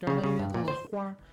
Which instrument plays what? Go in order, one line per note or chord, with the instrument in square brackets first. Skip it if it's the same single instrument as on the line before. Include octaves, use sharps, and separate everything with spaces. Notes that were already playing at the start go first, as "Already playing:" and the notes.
[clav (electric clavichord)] C#3
C#3
G2
A#2
C5